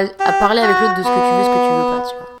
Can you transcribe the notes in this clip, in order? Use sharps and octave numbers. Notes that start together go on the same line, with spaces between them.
G4
F#4
B3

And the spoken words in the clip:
à, parler avec l'autre de ce que tu veux, ce que tu veux pas, tu vois.